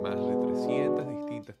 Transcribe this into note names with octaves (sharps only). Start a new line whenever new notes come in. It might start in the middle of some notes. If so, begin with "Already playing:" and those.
Already playing: B2 G#3 B3
D4 F#4
D4